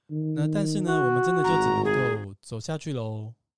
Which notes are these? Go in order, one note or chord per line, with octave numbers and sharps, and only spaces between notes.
D#3
F#4
G#1 A#5
G#4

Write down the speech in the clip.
那但是呢，我们真的就只能够走下去喽，